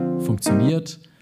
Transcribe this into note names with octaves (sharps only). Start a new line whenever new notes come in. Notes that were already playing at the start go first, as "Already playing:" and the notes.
Already playing: D3 F3 C4 F4
C3 G3 A#3 D#4